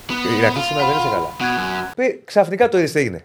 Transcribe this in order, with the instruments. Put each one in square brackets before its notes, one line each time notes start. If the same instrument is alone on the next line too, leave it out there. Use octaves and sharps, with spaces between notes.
[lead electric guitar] B3
F4
[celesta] F#5 B5
[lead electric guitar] B2 [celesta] F#5 F#6 G#6
[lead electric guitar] F#2